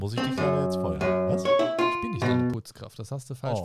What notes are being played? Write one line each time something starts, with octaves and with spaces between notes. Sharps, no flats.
C4
F#2
F#2
C#5
E4
F4
B2